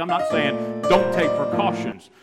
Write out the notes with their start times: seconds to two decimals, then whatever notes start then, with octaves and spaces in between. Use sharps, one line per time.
0.09 F5
0.19 D#5
0.30 A#2 A3 D5
0.83 D5
0.91 A#2 G3 A#3 C5
1.13 D#5
1.22 D5
1.52 A2 F3 A#3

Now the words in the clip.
I'm not saying don't take precautions.